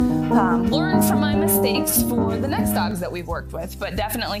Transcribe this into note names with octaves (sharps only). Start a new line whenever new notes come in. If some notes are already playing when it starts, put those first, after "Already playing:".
Already playing: B3
D#3
A#3
A#3
D#3
G#2
G#2
G3
G3
D#4
A#2
G2
G2
G#2